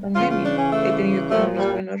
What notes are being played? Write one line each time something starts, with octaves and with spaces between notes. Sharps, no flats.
C#3 E3 F4
F4
D4
C#4
A3
A#2 F3 A3
F3
G3